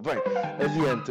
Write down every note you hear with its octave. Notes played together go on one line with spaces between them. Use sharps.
C5
G3 B4
F5
D#3 G5
G3 G#5
D3 B5
D#6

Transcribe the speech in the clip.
Bem, adiante.